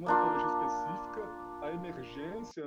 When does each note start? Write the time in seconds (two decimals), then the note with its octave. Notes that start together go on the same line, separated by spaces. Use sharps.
0.06 A#3 D4 F4